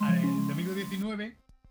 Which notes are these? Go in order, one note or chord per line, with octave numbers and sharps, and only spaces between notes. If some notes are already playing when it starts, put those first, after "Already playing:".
Already playing: G#3 C6
F3
C#4
G#3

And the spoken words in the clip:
El domingo 19,